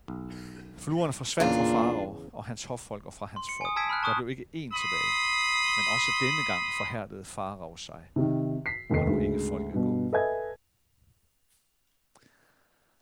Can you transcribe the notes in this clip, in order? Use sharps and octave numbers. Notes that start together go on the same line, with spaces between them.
B1
E2 A#2 C#3 D4 F4
C6
C#7
G#5 D#6
G#5 A5 E6 G#6 B6 D7
B5 F6 F#6
A5 C#6 D#6 F#6
B5 C6 D#6
C3 D#3
B6 C7
F1 D#2 D#3 A4 C7
D2 G#2 C#3
G2 B2
A4 B4 D#5 E5 G#5 G#6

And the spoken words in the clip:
Fluerne forsvandt fra farao og hans hoffolk og fra hans folk. Der blev ikke én tilbage. Men også denne gang forhærdede farao sig og lod ikke folket gå.